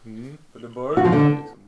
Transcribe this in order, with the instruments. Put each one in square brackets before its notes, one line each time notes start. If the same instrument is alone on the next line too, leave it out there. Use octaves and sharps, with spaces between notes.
[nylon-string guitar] F#4
F3
D3